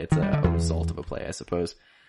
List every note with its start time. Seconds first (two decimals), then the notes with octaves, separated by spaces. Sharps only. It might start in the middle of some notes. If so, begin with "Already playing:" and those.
0.12 D#3
0.22 G3
0.33 D3
0.44 E2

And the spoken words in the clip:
It's a, a result of a play, I suppose.